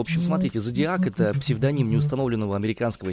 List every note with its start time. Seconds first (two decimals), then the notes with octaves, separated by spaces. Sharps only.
0.08 E3
0.20 F3
0.32 F#3
0.75 G3
0.96 F#3
1.17 F3
1.32 C#3
1.46 D3
1.60 C#3
1.75 D3
1.89 D3